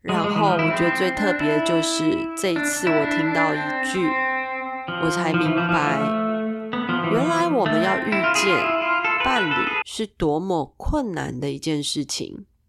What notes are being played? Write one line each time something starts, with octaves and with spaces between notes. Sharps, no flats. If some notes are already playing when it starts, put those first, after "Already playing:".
G#3
G#3
E3
F3
E4
C4
D4
E4
D4
E4
D4
D4
C4
C4
F3
F3
E3
F3
F3
A3
B3
F3
E3
F3
A3
C4
E4
F4
G#4
F4
E4
F4
A4
B4
B4
A4
G#4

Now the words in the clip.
然后，我觉得最特别的就是这一次，我听到一句，我才明白，原来我们要遇见伴侣是多么困难的一件事情。